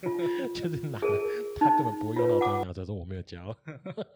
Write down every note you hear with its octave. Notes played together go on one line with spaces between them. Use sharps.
F4
G#4 A#4
D#4
F4 B4
F#5 D6